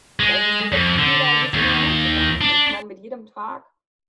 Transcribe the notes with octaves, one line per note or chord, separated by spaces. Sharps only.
G#3
F2
D3
D#2
D4